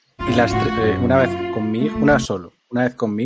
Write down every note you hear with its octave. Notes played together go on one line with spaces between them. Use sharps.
F#2 F4
A2
F#2
A2 F#4
F2
F#2
F4
A3
A#2
C3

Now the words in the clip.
y las tre- eh, una vez con mi hijo, una solo, una vez con mi